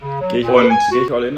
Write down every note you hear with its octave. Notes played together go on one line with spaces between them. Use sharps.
C#3
F#3
A#2
B4
G#5
F#4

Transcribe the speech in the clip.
Gehe ich, all- geh ich all in?